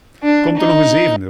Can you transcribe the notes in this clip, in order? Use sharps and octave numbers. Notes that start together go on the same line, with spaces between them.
D4
D#4